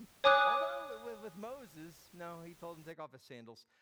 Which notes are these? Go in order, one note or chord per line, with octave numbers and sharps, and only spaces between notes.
C#5 G#5 D6 D#6 F#6